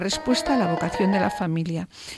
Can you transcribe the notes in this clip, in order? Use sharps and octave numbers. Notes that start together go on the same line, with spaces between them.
D#4
E4
F4
B4
A#5
G#5